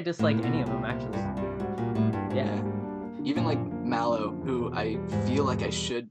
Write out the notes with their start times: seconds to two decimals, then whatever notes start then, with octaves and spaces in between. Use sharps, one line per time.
0.19 A2 A#3
0.37 A#2
0.43 B2
0.55 C2
0.66 C3
0.72 G3
0.90 C3 A#3
1.07 A#2
1.13 G2
1.25 C2
1.37 G2
1.42 G3
1.60 G#2 F#4
1.78 A#2 A#3
1.95 A2 G3
2.13 G2 D4
2.30 G#2 F#4
2.48 A#3
2.66 G3
2.83 D4
3.01 A#3
3.19 D3
3.36 F#2 A#2
3.53 F3
3.71 A#3
3.89 D3
4.07 F#2
4.24 F3
4.41 E2
4.59 B2
4.77 E2
4.94 G3
5.12 E2 G#2
5.29 B2
5.47 E2
5.64 G3